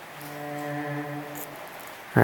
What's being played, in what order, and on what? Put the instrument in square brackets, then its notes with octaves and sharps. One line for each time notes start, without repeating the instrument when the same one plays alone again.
[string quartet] D3